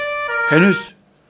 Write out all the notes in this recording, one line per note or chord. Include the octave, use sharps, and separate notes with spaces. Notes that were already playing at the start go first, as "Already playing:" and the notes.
Already playing: D5
A#4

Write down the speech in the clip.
henüz